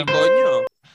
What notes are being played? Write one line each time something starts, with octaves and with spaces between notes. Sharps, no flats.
C5